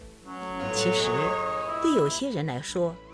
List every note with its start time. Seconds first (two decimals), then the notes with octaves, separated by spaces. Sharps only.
0.24 F#3 C#4
0.60 A2 B3 F4 C#5
0.99 A#2 G#4 D#5
1.68 E4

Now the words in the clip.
其实对有些人来说